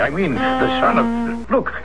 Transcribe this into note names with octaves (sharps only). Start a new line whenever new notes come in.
C4
A#3